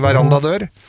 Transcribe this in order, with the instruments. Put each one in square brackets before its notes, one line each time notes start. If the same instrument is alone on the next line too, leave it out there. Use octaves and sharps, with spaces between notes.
[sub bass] G2
B2
D3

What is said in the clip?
verandadør.